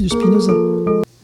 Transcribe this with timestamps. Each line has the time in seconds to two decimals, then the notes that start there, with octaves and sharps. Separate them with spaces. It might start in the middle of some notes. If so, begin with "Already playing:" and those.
0.11 A#3 G#4
0.23 A4
0.35 G#4
0.49 F3 A4
0.86 G#3 A4